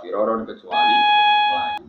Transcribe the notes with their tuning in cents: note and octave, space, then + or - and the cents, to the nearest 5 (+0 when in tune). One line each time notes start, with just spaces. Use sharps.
G#5 +10